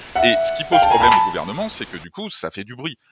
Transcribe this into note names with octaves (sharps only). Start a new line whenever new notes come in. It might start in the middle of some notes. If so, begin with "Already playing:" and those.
E5 F#5
F5 G5
G5 A5
G#5 A#5
A5 B5